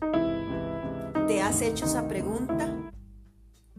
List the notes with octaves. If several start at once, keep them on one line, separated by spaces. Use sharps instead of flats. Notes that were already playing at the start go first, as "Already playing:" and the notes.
D#4
C#2 C3 E3 E4
C#2 C3 E3
C#2 C3 E3
C#2 C3 E3 D#4
D2 C3 D#3
D2 C3 D#3 D#4
D2 C3 D#3
D2 C3 D#3 E4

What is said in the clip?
¿Te has hecho esa pregunta?